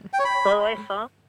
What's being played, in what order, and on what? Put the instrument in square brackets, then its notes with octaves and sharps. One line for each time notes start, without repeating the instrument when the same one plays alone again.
[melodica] G5
C#5
B5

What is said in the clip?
Todo eso